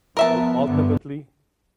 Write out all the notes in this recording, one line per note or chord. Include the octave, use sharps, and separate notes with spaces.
F3 B3 A#4 E5 A5
G2 D3 B3